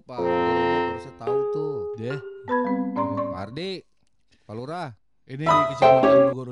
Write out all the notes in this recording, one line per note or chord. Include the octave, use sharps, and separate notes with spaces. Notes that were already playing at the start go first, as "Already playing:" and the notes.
F2 C4 A#5
G#4
G4
B3 B4 B5 G#6
G3 C4
A2 C#4 D5 A#5 C6
D5 C6 C#6
E5 B5 D#6
A4 C5 E5 G5
C#4 G4 C#5